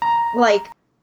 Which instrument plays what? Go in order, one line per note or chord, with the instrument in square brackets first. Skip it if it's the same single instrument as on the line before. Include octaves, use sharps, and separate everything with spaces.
[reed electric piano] A#5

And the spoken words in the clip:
like